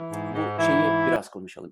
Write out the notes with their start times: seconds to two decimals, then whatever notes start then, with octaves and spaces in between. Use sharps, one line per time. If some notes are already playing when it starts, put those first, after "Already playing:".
Already playing: E3
0.10 G#2
0.34 G#2
0.58 G#2 E3 E4
0.82 G#2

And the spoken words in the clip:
bu şeyi biraz konuşalım.